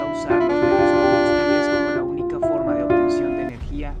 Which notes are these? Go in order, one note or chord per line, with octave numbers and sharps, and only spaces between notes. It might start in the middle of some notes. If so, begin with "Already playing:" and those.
Already playing: D4 E4
D4 F4
E4
D4
F4
G4
F4
F4
G4
F4
F4
G4
F4
F4
F4
E4
D4
F4